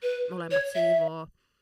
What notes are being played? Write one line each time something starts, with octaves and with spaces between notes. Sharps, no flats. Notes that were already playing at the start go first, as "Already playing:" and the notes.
B4
C#5
E5